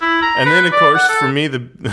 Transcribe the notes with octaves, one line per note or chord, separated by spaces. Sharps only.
E4
A#5
B4
D5
F#5
A4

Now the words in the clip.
And then, of course, for me, the